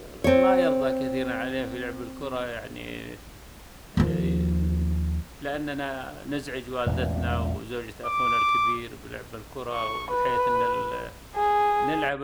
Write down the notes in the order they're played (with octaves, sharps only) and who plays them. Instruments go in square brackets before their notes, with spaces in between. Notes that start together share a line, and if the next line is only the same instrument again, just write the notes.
[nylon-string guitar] C4 C#5
[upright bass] D#2 F3
[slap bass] E1 A1 E2 A#2
[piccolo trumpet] D6
[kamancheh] C#6
B4
G#4